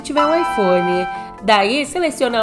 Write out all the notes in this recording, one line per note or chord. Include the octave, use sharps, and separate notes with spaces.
G5 B5 E6